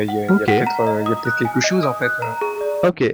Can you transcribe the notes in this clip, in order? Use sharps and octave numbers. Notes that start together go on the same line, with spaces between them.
F#5
F6
F#5
A#5
D#5
D#6
F#6
G#5
D#5
D#6
F#6
A#5
G#4
D5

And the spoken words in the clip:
a, il y a peut-être, euh, il y a peut-être quelque chose en fait. euh. Ok,